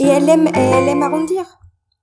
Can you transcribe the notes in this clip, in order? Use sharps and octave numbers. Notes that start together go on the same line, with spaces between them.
F3 E4 C#5
G#2 F#3 A#4 A5 C#7
F3 F4 B4 C6 D7